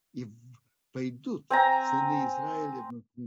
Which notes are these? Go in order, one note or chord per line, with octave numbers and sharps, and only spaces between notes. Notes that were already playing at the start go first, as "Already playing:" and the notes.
C4 G#5 A#5